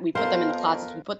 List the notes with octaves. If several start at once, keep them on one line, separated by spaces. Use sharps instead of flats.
F2 B3 A#4 C5 F5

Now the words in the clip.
We put them in the closets. We put